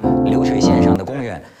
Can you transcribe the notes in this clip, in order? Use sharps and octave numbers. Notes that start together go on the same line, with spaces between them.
D2 C3 A3 C4 F4
G1 F2 F3 A3 D4